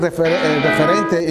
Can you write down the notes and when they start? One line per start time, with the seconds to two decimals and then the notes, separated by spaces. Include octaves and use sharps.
0.25 D2 C4
0.62 D#4 F#4 G#4 E5
0.79 E4 D#5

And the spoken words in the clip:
referente